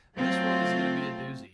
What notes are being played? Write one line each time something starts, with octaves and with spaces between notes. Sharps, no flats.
F#3 A3 C4 F4